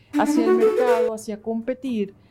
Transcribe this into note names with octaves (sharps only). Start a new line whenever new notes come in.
D4
D4
E4
F#4
A4
B4
B4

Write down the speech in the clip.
hacia el mercado, hacia competir,